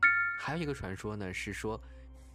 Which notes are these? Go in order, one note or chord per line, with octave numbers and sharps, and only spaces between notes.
F6 A6 C#7